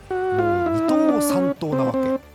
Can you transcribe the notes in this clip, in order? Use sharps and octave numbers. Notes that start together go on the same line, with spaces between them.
F#4
F4
E4
D#4
D4
C#4
C4
C4